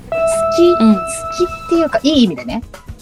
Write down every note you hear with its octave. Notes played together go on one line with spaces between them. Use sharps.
E5 E6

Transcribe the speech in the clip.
好きうん。好きっていうかいい意味でね